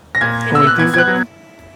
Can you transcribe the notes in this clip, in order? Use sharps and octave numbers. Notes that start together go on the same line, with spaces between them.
A#6
A#2 G#6
B3
E6
F#6
B3 G#6
G#6
F#6
F#3